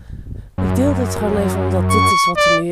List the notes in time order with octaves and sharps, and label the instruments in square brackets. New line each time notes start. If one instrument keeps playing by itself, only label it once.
[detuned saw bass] F#2
[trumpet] C#6
D5